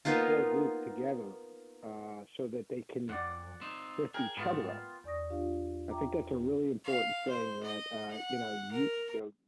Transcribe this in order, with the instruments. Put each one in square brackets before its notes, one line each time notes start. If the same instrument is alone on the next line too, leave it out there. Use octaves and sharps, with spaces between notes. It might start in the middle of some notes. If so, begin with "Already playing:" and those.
[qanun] A#3 B3 D#4 F4
[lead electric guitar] F2 [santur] D5 F#5
[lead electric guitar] C4 D#4
[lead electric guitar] G#4 [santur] A#4 G5
[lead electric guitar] G#2 A3 [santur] B3 F4
[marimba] E2 D5 C#6 D#6 A#6
D4 F4 G4 F5
E5 G5 A#5 D6
[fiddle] F5
C5
D#5
F#5
A#4